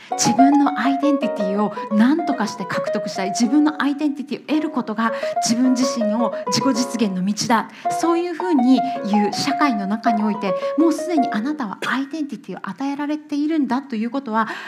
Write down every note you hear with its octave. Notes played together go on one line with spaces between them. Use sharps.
C#4 F#4 B4 F#5
G#5
F5
G#5
F#5
F5
C#5
C#4 F#4 A#4 D#5
D#5
D#5
B4
C#5
F5
F4 B4 D#5
B4
B4
C#5
D#5
F5
C#4 F4 G#4 F#5
D#4 F#4 B4 D#5
C#5
D#5
F5
D#5
C#4 F4 B4 D#5
C#5
D#5
C#5
D#5
B4
B4
F4 G#4 B4 C#5
F4 B4 F5
F#5
A#5
F#5
F5
F4 B4 C#5
G#5
F#5
F5
F4 G#4 B4 F5
A#5
B4
C#5
C#5
C#5
D#5
C#4 F#4 A#4 F5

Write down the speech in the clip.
自分のアイデンティティを何とかして獲得したい自分のアイデンティティを得ることが自分自身を自己実現の道だそういうふうに言う社会の中においてもうすでにあなたはアイデンティティを与えられているんだということは